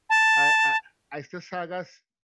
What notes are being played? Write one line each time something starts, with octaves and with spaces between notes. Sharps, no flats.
A5